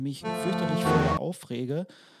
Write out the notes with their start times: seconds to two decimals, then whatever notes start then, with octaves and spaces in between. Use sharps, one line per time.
0.24 F3 A3
0.85 E2 D#3 F#4